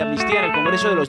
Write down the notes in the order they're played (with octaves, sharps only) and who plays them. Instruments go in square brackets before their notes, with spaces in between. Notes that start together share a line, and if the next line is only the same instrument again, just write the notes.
[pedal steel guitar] A3
A3 F#4
A3 G#4
A4
A3
B4
F#3 C#5
F#3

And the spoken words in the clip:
amnistía en el Congreso de los